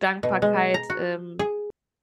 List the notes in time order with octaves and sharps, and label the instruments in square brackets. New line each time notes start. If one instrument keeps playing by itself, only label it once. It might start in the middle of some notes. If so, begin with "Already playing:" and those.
[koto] B2
G#3
A#5
F#4
G#4